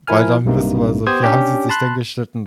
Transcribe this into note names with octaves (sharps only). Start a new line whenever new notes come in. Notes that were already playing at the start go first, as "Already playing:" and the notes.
F3 E4 A#4 G#5 F6
B1 G2 C3 A#3 D#4
B3 G4 C5 D#6 G#6
C#4 D4 G4 G5
A5 B5 C6 F#6